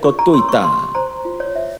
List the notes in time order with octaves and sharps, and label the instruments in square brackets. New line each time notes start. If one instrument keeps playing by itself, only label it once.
[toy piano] F4 C#6
A#5
A#4 C#5 C6
C#6
G4 C6
C5 A#5
F4
C#5
C5 E5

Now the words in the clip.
것도 있다.